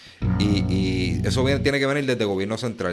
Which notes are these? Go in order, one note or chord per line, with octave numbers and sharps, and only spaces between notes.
A#1 F#2